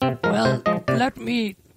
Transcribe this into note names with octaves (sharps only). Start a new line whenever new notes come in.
C3 C4
F3 G#3 A#4
C3 C5
F3 G#3 D#5
C3 D5